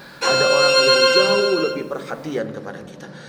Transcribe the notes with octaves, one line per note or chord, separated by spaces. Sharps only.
C5 F6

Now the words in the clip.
Ada orang yang jauh lebih perhatian kepada kita.